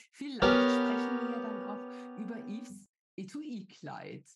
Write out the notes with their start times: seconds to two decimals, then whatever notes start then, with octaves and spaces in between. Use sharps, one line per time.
0.42 B3 C#4 G4 A#4